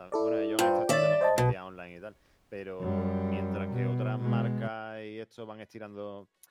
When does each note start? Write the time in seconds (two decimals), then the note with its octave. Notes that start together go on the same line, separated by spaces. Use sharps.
0.12 E4 A4 D5
0.59 G2 F4 C5 G5
0.89 D#3 C#5 D5 E5 A6
1.21 C5 D#5 A5
1.38 B1 B2
2.80 F#2 G3
3.72 B2
4.22 B2 G#3